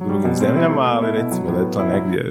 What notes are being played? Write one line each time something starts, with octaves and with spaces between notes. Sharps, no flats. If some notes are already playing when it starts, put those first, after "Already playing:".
Already playing: F#3
G3
B2
C4
E4
A3
B2
E4
B2
F#3
A2
B3
E4
F#3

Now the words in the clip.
drugim zemljama, ali recimo da je to negdje